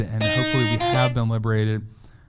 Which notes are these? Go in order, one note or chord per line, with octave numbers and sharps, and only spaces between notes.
D#4
F4
D4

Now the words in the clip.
and hopefully we have been liberated